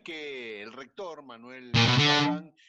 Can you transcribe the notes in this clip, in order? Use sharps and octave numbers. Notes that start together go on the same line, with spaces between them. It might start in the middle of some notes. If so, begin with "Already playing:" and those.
A#2
B2
D3